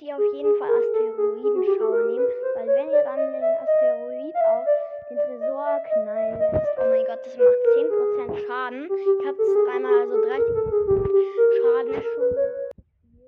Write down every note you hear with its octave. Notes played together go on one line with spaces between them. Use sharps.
G#4
G#4
A#4
A4
G#4
G#4
F#4
G4
A4
A#4
B4
C5
C#5
D5
D#5
E5
D#5
F5
E5
D5
D5
D#5
E5
D#5
E5
D#5
D#5
D5
C5
B4
A#4
G#4
G4
G4
A4
G4
G#4
G4
G#4
A4
A#4
A4
G#4
G4
G4
A#4
A#4
A4
A#4
B4
C#5